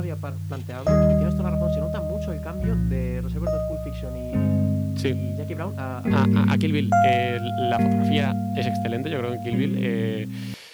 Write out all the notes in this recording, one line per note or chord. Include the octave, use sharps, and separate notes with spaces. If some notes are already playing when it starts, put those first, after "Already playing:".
Already playing: G2 D#3
D#2 D#3 G3 D#5
C2 A#2 F3
D#5
G2 D3 G#3 C4
G#2 G3 A#3
F5
G#2 G3 A#3
A#2 G3 C4